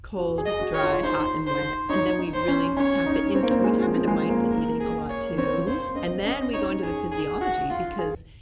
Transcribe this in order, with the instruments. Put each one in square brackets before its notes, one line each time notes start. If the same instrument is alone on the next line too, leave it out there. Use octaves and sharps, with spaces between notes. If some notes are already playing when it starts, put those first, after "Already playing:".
[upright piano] F#4
G#4
[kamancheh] D#5
[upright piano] F#4
[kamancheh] C#5
[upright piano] F4
F4
[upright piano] D#4 [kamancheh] C5
[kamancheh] C5
[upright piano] D#4 [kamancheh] C#5
[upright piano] D#4
[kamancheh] C5
[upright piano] C#4
[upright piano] C#4 [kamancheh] C#5
[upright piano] D#4
C4
A#3
C4
G#3
F3
G#3
A#3
[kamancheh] A#4
G#4
C#5
[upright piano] C4 [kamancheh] C#5
[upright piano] C4 [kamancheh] C5
[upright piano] C4 [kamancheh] D#5
[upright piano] C#4 [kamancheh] D#5
[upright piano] D#4 [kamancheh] C#5
[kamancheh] G#4
G#4
F#4
F4
[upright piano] G#4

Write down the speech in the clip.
cold dry hot and wet. And then we really tap it in we tap into mindful eating a lot too. Mm-hmm. and then we go into the physiology because